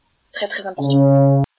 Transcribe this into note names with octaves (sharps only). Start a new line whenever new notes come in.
C#3